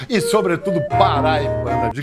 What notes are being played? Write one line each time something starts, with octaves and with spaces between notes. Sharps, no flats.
A#4
D5
D#2 A#2 G#4 F5
C4
D#5
C#4 D#4 F5